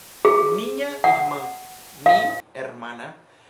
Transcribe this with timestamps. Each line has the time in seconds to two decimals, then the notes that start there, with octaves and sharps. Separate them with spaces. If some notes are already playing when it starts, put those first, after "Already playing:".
0.25 G#4
1.04 F#5
2.06 F5